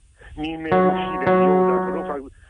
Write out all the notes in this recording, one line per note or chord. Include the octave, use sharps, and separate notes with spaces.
F#3
F#3